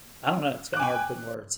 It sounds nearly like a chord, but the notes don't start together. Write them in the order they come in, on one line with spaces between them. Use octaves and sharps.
F#6 D6 G#5 G5